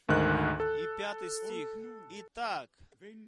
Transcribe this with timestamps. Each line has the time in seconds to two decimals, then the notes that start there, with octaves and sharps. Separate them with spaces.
0.09 D2 G#2 D#3 F#6
0.60 A4